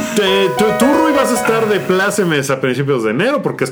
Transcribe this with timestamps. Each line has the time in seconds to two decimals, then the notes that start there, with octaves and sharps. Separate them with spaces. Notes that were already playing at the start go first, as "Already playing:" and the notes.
Already playing: D#5
0.27 B4
0.57 F#5
0.69 D#5
0.81 C#5
0.93 B4
1.15 D#5
1.36 F#5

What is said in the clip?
Te- tú, tú, Rui, vas a estar de plácemes a principios de enero porque es